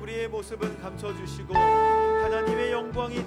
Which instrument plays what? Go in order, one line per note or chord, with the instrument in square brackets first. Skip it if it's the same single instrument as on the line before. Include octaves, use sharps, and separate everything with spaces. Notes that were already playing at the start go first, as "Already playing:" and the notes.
[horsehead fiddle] A4 [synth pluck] A5